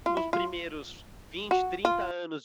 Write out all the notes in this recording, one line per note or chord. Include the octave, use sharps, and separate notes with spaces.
F4
E4
F4
F#4
F4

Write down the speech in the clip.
nos primeiros 20, 30 anos